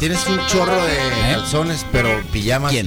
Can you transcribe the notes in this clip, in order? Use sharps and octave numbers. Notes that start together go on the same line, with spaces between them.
C4
C4
C4
G#3
A#3
B3
C4
C#4
C4
C4
G3
G3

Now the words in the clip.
tienes un chorro de ¿Eh? calzones, pero pijamas ¿Quién?